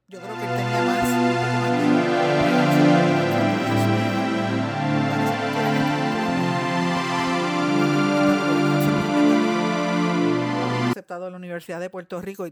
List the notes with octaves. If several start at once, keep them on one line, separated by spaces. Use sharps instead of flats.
B2 B3 F4 F5 A5
D3 F3 B3 D4 F4 E5 G5
D5 F5
C5 E5
D5 F5
A2 G3 C4 E4 E5 G5
D3 A3 C4 F5 A5
G5 B5
C3 F3 C4 F4 A5 C6
A5 C6
B5 D6
C6 E6
D3 G3 D4 F4 D6 F6
F3 A3 D4 F4 B5 D6
B2 B3 F4 A5 C6
B5 D6